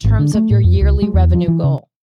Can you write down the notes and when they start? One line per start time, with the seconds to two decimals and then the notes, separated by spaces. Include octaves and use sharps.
0.04 G#1
0.19 D3
0.35 A3
0.51 A2
0.64 F2
0.81 C#2
1.02 G#3
1.14 E2
1.34 F3
1.48 E3
1.63 C#3